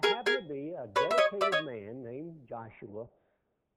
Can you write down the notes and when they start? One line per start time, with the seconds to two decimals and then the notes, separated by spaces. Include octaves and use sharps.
0.03 G#4 A#4
0.26 G#4 A#4
0.96 B4 C#5
1.11 E5
1.18 C#5 D#5
1.41 D5 E5
1.52 C#5 D#5